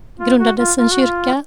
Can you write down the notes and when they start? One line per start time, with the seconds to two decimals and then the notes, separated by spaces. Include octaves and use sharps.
0.19 F4
0.39 F#4
0.58 F4
0.78 F4
0.91 F#4
1.03 F4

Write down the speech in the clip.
grundades en kyrka.